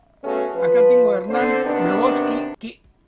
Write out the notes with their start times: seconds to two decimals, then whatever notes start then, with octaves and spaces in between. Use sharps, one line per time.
0.24 C#3 A3 B3 C#4 F#4 G#4
0.54 F3 B4
1.29 D3 C4 C5
1.64 C3 D#3 B3 D4